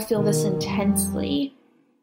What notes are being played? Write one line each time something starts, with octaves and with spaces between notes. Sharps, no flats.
B2 D#3
F2 G3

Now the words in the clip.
feel this intensely